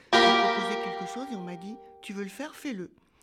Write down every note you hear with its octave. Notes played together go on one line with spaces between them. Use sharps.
A#3 G4 A#4 B5